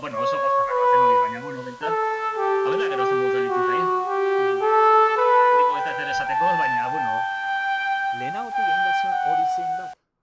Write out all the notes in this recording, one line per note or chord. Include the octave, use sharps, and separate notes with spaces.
C#5
B4
A4
G4
G4
F#4
G4
A4
B4
G5
A5
G5
G5
F#5